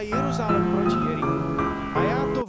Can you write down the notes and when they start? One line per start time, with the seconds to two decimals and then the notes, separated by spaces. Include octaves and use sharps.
0.12 A1 E6
0.49 G#2 F3 E6
0.85 D#2 D#6
0.93 E6
1.02 D#6
1.22 C#3 E3 D6
1.58 C#2 D6
1.95 C#3 E3 G#3 B3 C6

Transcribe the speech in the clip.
Jeruzalem proti Jerichu. A ja to